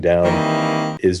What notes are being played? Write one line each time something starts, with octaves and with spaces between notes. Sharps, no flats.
D#3 E3 G3 A#3 C4 D#4